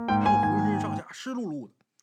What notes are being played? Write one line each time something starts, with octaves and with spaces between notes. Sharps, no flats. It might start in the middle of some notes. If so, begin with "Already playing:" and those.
Already playing: A#3
G#2 G5
G#2 G#5
D#3 G#5